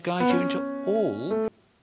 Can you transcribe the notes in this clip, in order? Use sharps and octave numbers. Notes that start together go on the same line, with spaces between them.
B3
C#4
A3